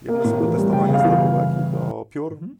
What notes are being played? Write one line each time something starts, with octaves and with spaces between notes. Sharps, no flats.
A#3
A2
E3
G3
C#3 G5
C#3
F5
E3